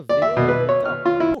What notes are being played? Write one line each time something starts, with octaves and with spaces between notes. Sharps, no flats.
D5
E5
B2
B4
C#5
F6
F4
E4